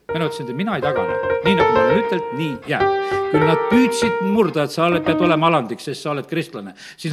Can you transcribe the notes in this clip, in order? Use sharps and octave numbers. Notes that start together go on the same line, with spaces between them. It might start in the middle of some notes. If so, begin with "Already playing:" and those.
A#4
C5
A#4
C5
C5
A#4
A#4
A4
C5
A#4
G4
G4
A4
A#4
A#4
A#4
D#4
D#4
D#4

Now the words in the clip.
mina ütlesin, et mina ei tagane, nii nagu ma olen ütelnud, nii jääb. küll nad püüdsid murda, et sa oled, pead olema alandiks, sest sa oled kristlane, siis